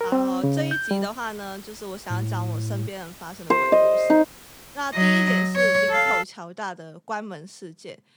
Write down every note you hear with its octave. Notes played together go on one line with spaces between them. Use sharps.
A#4
C4
C#3
G6
G3
A2
C5
D#5
D#4
F#3 D#5
C#5
A4 F5